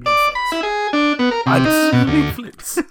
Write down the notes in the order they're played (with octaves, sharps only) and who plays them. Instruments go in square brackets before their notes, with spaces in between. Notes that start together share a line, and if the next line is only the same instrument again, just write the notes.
[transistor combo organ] D5
B5
E4
G#4
D4
B3
A#4
C3
D#4
B2
D2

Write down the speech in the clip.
leaflets. I'd, Some leaflets.